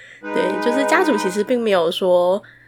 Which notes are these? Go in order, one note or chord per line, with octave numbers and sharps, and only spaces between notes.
G#3 D#4 B4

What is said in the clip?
对，就是家主其实并没有说